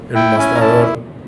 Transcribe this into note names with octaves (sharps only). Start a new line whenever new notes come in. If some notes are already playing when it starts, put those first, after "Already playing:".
E4 G5
C#4 G#5
A#5
E4 A5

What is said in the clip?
El mostrador.